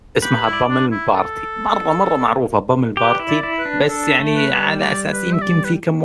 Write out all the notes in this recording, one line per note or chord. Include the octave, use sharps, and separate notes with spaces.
G4 B4
E4
D5
D4
E4
A4
G4 B4
E4
D5
E4
B4
D4
D4 A4
A3
B4
G3
D5
B4
E5
D5
B4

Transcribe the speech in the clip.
اسمها Pummel Party مرة مرة معروفة Pummel Party بس يعني على أساس يمكن في كم